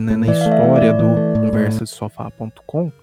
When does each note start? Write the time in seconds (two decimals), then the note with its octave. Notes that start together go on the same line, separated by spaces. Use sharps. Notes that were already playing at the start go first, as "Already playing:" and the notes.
0.10 A2
0.28 E3 D5
0.41 A3 F5
0.52 E5
0.64 E3
0.76 D5
0.82 A2
0.99 E3
1.17 A3
1.35 A2
1.53 A2